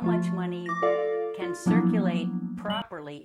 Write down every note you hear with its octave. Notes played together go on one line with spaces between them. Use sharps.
F3 A3 F4
D6 A#6
F4 A4 D5 F5
F4
F3 F#3 A#3 B3 D4 E4
G3 F#7